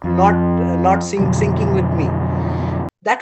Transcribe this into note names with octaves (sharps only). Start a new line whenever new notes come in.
F2
F2 B2 D3 F#3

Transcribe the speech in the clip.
not uh, not sink, sinking with me. That